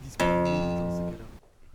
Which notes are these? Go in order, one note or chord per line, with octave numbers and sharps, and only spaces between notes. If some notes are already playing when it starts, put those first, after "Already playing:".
F2